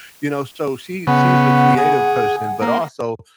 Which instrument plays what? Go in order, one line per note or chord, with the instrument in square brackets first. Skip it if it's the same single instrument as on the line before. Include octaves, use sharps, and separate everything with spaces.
[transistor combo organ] C#3 B3 [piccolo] F#5
[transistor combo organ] G#4
A#3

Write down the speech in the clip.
You know, so she she's the creative person, but also